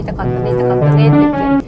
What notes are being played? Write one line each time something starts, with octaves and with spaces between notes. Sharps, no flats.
B2
D3
D4
C#4